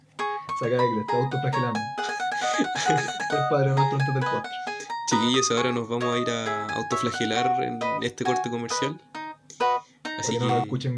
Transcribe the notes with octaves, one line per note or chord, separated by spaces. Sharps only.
G#4 C#6
C#6
C#5
B5
G#4 A#5
F#5
C#5 A#5
G#5
G#4 F#5
G#5
F#5
G#5
D#5 F#5
G#5
F#5
G#5
G#4 F#5
G#5
F#5
G#5
D#5 F#5
G#4 A#5
G#5
B4 D#5 G#5
F#5
G#4 G#5
A#5
B4 D#5 A#5
D#6
G#4 C#6
C#5 D#5
G#4 E5
G#5
C#5 E5
F#5
F#4
B4 D#5
F#4 G#5
B4 D#5
D#4
F#4 B4 D#5
D#4 A#5
F#4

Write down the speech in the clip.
Saca de cresta, autoflagelamiento. El padre nuestro antes del postre. Chiquillos, ahora nos vamos a ir a autoflagelar en este corte comercial. Así para que, no nos escuchen